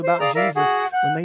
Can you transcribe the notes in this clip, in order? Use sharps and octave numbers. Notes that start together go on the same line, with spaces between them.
C5
G#4 D5 F5 A#5
E4 A#4 D5 F5
F#4 G#4 F#5
F#5 F#6 G6